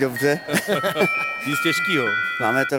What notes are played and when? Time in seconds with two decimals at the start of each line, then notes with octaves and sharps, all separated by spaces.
0.16 A#6
0.75 E6
1.00 D7
1.15 D#7
1.53 F6
1.65 B6
2.07 F#6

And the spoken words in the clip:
dobře. Nic těžkýho. Máme to